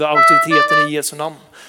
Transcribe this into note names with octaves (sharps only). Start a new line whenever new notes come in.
E5
D5
D5